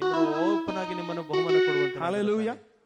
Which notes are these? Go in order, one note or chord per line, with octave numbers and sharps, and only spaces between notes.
F#4
E4
D#4
E4
D#4
F#4
F#4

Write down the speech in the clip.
ನಿಮ್ಮನ್ನು ಓಪನ್ ಆಗಿ ನಿಮ್ಮನ್ನು ಬಹುಮಾನ ಕೊಡುವಂತ Hallelujah.